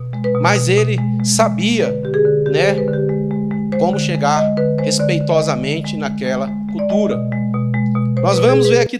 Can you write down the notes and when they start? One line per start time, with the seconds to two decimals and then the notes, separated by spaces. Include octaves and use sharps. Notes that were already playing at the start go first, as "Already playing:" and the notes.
Already playing: B2
0.13 G#3
0.24 B4
0.35 B2
0.56 B2
0.77 B2
0.98 G#3
1.19 G#3
1.40 G#3
1.61 G#3
1.83 D3 B4
2.03 D3 G4
2.14 G#4
2.25 D3
2.46 D3 G4
2.61 C5
2.67 G#3
2.78 B4
2.88 D3
2.93 G4
3.09 G#3
3.31 G#3
3.51 G#3
3.72 G#3 C5
3.93 D3
4.15 G#3
4.36 G#3 D#5
4.57 D3 B4
4.78 G#3 C5
5.00 D3 D5
5.20 D3
5.31 D#5
5.42 G#3
5.63 D3
5.84 G#3
6.06 G#3
6.26 G#3
6.47 G#3
6.69 G#3
6.79 D5
6.90 G#3 D#5
7.11 B2
7.32 G#3
7.54 B2
7.74 G#3
7.96 B2
8.17 B2 C5
8.33 B2 B4
8.49 G#4
8.59 B2
8.65 B4